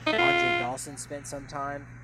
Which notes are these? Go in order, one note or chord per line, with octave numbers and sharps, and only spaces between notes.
D#4
A3
F4